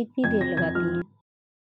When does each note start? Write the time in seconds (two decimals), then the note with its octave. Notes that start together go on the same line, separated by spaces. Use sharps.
0.24 F2 G#6
0.40 F2 A#6
0.57 F2 G#6
0.75 F3 F6